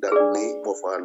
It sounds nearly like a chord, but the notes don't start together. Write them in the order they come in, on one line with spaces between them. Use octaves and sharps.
B4 G#4 D5 D4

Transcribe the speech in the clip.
the name of our